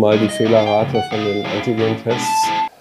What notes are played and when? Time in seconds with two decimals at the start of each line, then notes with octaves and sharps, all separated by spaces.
0.11 B2 G3 D#5
0.29 D#5
0.45 D3 F#3 B3 D#4 E5
0.56 F5
0.67 G5
0.79 F2 C#3
0.95 F#5
1.11 C3 D#3 F5
1.44 E3 G3 C4 E4
1.77 A2 E3 A3 C#4
2.10 B2 G#3 B3 D4 A5
2.44 E3 G#3 C4 E4 A5